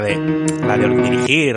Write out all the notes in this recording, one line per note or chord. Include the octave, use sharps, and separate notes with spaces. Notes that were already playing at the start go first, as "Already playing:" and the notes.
D#3
D#3
D#3
B2
B2
B2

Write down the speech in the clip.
de la de dirigir,